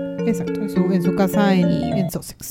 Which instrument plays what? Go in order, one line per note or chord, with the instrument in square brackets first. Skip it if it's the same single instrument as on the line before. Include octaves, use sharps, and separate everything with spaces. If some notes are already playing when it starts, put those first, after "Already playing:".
Already playing: [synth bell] F3 C#4 A#4 C#5
F3 A#4
C#4 A4
F3 F4
C#4 A4
F3 C#5
C#4 D5
F5
D3 E5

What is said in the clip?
Exacto, en su, en su casa en, Y- en Sussex.